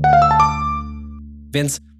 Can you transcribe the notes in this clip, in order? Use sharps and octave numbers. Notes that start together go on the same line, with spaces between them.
F#5
F5
E6
A5
D6